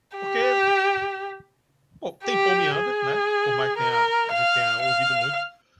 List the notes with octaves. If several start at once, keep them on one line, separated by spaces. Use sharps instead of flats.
G4
G4
G#4
A#4
F5
F5